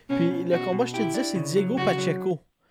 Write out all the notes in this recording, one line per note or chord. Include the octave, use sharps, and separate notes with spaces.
B2 C#4
B2
B2 F#4
B2
E4 G4
D4
C#3
F#3
C#3 F#4
F#3